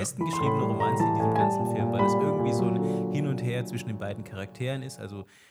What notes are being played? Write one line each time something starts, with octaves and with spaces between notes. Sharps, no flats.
E3 B5
C6
A2
B5
G3
A2 A#5
E3 A5
A2 G#5
G#5
G3 A5
A#2
A#2
G3 B5
G3
A#2
F#3
D3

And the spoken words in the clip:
besten geschriebene Romanze in diesem ganzen Film, weil es irgendwie so ein Hin und Her zwischen den beiden Charakteren ist. Also